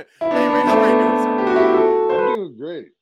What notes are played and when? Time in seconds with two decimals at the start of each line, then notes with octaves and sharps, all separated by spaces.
0.21 E4
0.31 B3 D4
0.49 B3 D4
0.60 D4
0.67 A3 C4
0.85 B3
1.03 A3
1.38 G4
1.47 F#4
1.56 E4 G4
1.69 G4
1.73 F#4 A4
2.10 C5
2.19 B4